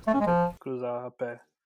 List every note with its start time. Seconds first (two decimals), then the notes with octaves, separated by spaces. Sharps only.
0.07 A3
0.14 C#4
0.20 G#3
0.27 F3